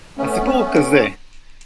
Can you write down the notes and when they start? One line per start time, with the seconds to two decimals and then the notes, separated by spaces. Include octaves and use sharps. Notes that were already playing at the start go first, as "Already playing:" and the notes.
0.17 A3 B3 C#4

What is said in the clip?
הסיפור הוא כזה,